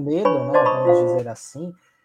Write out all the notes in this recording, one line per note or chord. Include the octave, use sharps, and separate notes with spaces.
D4 B4 C#5 G#5 B5 C#6
C5 D5 D#5 A5 C6 D6
A5 B5 C#6 D#6
F4 C5 F5